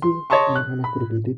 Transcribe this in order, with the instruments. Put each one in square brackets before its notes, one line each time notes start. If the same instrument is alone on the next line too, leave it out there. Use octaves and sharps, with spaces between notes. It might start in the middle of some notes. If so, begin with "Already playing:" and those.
[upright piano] C6
C#5 D#5 A5 C6 C#6
F#6
B5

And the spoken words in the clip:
sih anak-anak grup itu